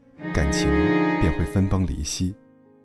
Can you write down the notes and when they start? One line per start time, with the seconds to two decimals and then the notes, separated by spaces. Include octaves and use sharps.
0.19 D3 F3 D#4 G#4